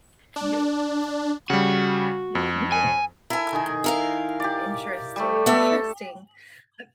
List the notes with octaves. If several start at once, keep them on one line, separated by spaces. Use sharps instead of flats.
D4
C#3 G3 F#4
F2
G#5
E4 A4 A#4 G#5
D#3 G#4
E4 A#4 F5
G4 D5
G3 A3
B3 A4 D5 E5